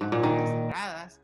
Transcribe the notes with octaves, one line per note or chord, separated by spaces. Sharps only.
G#2
A#2
D#3